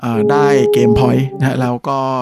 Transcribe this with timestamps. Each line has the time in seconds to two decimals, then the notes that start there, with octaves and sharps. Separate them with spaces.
0.13 C#3 G#3 G#4
0.72 C#3 G#3
1.01 G4
1.29 C#3 G3 G4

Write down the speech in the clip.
ได้เกมพอยต์นะฮะแล้วก็